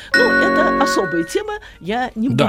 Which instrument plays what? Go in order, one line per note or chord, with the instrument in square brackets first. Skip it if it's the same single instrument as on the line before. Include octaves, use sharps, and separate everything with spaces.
[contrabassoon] F#1 [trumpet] C#5 [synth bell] F#6 [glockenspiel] A#6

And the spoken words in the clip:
Ну, это особая тема, я не Да.